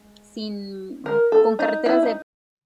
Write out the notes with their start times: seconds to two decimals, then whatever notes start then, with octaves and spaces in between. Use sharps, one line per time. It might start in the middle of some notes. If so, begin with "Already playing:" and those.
Already playing: G#3
1.06 A#4
1.32 A4
1.59 D#4
1.86 E4
2.03 D#4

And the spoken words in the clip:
sin, con carreteras de